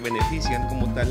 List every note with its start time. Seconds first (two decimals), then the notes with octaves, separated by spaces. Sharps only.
0.11 B5
0.19 A5
0.45 C#4 G#5
0.62 B3
0.80 A3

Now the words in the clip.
benefician como tal